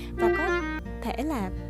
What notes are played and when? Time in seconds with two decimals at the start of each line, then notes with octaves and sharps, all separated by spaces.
0.18 F4 G4
0.33 G4
0.47 F4
0.60 D#4